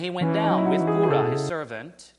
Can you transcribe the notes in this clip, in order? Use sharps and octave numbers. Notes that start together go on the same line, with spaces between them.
E3 C#4
D#4
F#3
E4
F#4
E3
G#4
G#4
C#3 A4
B2
C#3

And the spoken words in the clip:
he went down with Purah, his servant,